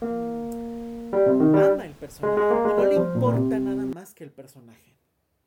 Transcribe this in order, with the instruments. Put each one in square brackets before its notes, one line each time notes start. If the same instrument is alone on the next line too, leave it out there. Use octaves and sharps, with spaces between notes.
[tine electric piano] A#3
G3
C3
D#3
G3
G#3
G#3
A#3
G#3
G3
F3
A#2
A#2
C3